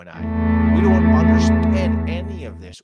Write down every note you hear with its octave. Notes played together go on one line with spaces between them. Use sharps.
E2 A3